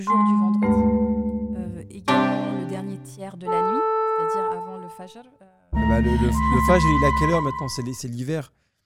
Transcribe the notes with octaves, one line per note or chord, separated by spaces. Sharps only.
G#3 C6
D2 G2 A3 B4
C3 D4 G4
A4
C#2 D#3 A3 A#5
B5 C6